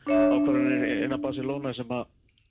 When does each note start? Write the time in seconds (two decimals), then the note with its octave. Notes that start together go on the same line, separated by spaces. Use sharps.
0.07 D4 C#5 E5